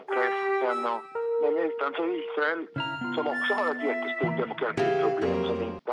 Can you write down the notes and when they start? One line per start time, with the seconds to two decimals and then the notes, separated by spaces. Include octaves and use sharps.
0.09 G4
0.69 E6
1.15 A#4
2.76 C#3 E4 A#5 F6
3.01 B3 F4
3.32 A6
3.79 E5
4.23 E3 A#3
4.77 C#3 E3 G4 F5
5.21 F2 F#3 A#3 C4 C#4 A#4